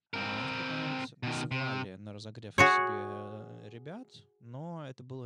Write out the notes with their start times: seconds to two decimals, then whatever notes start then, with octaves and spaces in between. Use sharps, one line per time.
0.14 C4 A#4
1.23 B2 D#3
1.51 C3
2.58 F#4 G#4 C#5